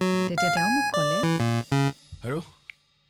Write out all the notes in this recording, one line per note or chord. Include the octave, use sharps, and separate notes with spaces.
F#3
F5
G#5
D5
E3
A#2
C#3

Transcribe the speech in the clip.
তেতিয়া তেওঁ মোক ক'লে আৰু